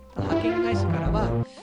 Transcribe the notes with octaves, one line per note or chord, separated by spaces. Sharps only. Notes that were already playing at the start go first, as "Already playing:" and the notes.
G2
E4
F4
G2
E3
G#1
A#2